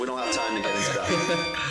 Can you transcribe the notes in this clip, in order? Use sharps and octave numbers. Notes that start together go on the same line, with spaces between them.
C5 A#5
D#5
D#4 D6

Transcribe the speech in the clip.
We don't have time to get into that.